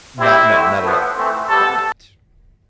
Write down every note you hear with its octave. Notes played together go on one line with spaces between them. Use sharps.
C3 G3 C4 E4
D3 A3 C4
A2 F3 B3
E3 A3 C4
C3 G3 B3 A4